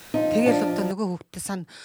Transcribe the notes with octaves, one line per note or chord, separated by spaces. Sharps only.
F3 D#4
F3 D4